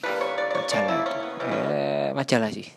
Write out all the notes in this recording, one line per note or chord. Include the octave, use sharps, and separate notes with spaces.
D3 G3 A#3 B4
C#5
D5
D5
C#5
B2 A#3 D5
E4
C#4
B3
E3 G3 B3 C#4
C#4